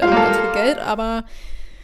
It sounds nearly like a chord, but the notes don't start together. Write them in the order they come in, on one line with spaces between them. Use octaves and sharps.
F4 G3 A#3 A4